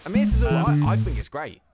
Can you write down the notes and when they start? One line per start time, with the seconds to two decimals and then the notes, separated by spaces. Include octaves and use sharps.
0.15 G#3
0.31 B1
0.50 E3
0.67 D3
0.86 A2
1.05 A#1